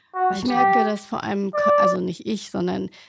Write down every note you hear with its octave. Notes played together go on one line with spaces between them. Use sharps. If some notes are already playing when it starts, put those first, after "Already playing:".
F#4
G4
D5